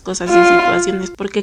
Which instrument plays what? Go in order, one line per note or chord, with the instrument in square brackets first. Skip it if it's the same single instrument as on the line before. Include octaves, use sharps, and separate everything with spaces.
[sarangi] F4